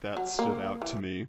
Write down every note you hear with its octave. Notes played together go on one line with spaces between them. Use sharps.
F#3
A#3
E3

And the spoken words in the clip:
That stood out to me.